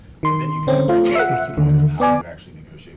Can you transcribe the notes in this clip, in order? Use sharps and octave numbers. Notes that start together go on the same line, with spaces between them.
D#3 C6
D3 C4 C#4
A3 F4
E5 F#5
D#2 D3
B3 D5 G#5 D6